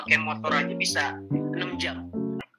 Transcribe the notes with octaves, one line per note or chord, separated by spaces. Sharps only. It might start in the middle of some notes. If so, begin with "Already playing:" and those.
A2
F3 A#3 C#4
G2
D3 G3 B3 D#4
F2
C#3 F#3 A3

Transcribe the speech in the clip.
pakai motor aja bisa 6 jam.